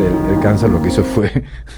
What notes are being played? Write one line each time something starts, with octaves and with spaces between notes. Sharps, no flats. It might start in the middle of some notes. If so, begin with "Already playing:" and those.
Already playing: F#2 D#3
D#3
D#2
A#3
C4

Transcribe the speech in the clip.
el, el cáncer, lo que hizo fue